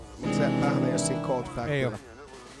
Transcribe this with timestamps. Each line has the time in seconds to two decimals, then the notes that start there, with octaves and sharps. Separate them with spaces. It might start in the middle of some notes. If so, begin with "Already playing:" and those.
0.22 C3 D#3 E3 G#3 C4 D4
0.96 E4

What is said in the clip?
mutta se, tämähän ei ole siinä Cold Fact. Ei oo.